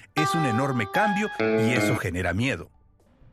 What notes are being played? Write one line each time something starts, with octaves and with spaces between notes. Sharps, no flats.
G4
G#5
A2
G#2